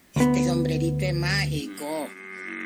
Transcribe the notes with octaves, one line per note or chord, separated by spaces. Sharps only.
D2 B3